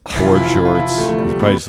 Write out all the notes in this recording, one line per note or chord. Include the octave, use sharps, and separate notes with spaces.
F1 F2 E3 E4
F4
E4
F4
E4
F4
E4
D2 C3 F3 A3
A3
G3
A3
B3